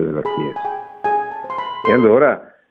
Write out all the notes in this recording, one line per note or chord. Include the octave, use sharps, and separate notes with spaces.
G#4 B5
G#5
G#4 G5
G#4 G#5
A5
C5
C6
B5
A4 C6